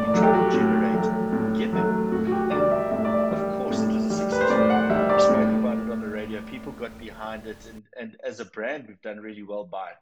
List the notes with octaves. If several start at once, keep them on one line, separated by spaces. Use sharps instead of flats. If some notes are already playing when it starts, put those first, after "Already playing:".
Already playing: A2 D5
F#3 A3
G4
F#4
A2
F#3 A3
A2
F#3 A3
A2 F#4
F#4
G4
G3 D5
E5
A2 E5
D5
E5
G3
A2
G3
B4
C5
A2 D5
F#5
G3 E5
D5
A2